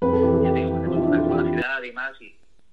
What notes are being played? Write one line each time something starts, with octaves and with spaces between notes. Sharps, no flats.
F2 B4
A4
E3 G4
A4
E3 G4
E3
F2 F4
E4
F2 D4
F4
E3 G4